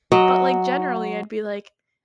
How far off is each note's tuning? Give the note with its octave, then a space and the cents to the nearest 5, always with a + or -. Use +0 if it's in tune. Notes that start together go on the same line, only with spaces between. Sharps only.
F#3 +0 D#5 +0